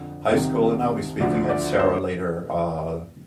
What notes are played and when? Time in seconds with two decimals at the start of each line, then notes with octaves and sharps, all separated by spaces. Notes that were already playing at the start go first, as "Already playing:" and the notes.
Already playing: F2 D3 F3
0.31 C2 C3 D#3
1.20 D2 D3 F3 D5
1.49 D5
1.79 C5